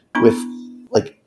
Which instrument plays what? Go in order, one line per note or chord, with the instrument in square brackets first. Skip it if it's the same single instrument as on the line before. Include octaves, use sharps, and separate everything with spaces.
[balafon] B3 D4 E4 A#5